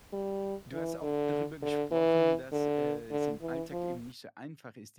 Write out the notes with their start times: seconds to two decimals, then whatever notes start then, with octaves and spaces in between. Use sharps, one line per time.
0.13 G3
0.72 E3
1.02 D3
1.62 D3
1.92 E3
2.52 D3
3.11 D3
3.41 E3
3.71 F3